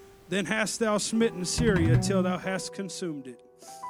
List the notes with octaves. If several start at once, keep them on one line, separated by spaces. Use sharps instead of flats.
D#3
F3
F2
B2
F#3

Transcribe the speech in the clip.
then hast thou smitten Syria till thou hast consumed it.